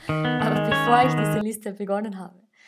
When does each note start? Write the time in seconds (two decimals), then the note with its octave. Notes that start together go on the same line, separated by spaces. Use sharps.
0.09 D#3
0.25 B3
0.40 D#3
0.55 G#3
0.71 D#3 C#4 C#5
0.87 B3
1.03 D#3
1.18 G#3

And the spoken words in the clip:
Aber bevor ich diese Liste begonnen habe,